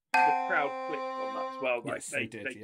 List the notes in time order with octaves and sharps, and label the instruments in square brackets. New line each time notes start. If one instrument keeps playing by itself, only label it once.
[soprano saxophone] C4 [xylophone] F#5 A5 G6